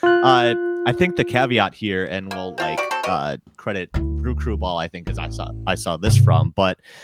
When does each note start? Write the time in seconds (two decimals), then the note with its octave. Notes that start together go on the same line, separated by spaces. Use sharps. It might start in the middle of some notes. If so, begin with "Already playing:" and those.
0.03 F4 F#6
2.31 A#3
2.58 C4 F4 A4
2.78 F#4 G4 D5
2.91 F#3 C4 A4
3.03 B3 F#4 G4 D#5
3.94 D2 E4
5.07 A1
6.07 G#2 C3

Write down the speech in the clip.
Uh, I think the caveat here, and we'll like uh, credit Brew Crew Ball. I think as I saw I saw this from, but